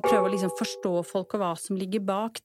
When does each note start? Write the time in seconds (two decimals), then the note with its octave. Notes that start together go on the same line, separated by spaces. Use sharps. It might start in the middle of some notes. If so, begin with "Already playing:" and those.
0.04 G4 G#4 B4 G#5